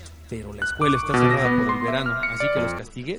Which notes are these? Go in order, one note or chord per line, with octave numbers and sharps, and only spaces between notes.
F#6
D6
C#6
B2
A#6
B3
C6
E5
F6
C#7
D5
F2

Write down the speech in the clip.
Pero la escuela está cerrada por el verano, así que los castigué.